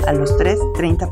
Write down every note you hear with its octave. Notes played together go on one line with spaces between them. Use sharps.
D5
G4
G#4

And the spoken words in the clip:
a los 3 30